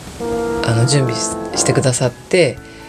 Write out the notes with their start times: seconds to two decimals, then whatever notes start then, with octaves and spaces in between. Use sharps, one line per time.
0.19 D3 E3 F3 A#3
0.91 F2 E3 A3
1.49 A1 G2 A#2 F#3 F4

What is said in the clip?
あの準備してくださって、